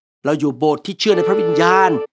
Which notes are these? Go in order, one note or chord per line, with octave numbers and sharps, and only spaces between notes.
A4 D5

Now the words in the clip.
เราอยู่โบสถ์ที่เชื่อในพระวิญญาณ